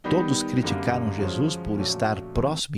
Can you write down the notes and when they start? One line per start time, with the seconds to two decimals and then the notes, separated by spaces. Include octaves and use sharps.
0.04 D#3 G3 B3 D#4
0.62 F#2 D3 G3 A#3
1.19 F3 G#3 C#4 F#4
1.77 A#2 F#3 A3 C#4
2.35 C3 E3 A3